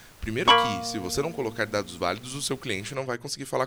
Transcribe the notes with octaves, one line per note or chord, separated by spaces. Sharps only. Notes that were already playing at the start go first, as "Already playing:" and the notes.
A#3 B5 C#6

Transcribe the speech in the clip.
Primeiro que, se você não colocar dados válidos, o seu cliente não vai conseguir falar